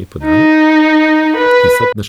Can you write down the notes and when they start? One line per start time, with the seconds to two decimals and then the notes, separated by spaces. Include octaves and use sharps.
0.24 D#4
1.35 B4